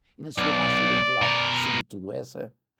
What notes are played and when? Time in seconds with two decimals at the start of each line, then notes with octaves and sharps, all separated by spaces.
0.38 B1 D5
1.22 B2 A#4